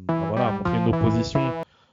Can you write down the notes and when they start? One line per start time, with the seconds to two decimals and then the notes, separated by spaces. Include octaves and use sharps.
0.09 E3
0.37 G3
0.65 F3
0.93 E3
1.35 E3